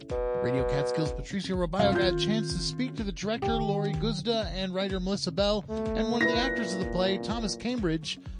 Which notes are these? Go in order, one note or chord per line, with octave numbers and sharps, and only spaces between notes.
B2
C2 F#2 F5
D#3 C4 F4 G6
D#3 G4
A3
A#2 E4 B4 A#6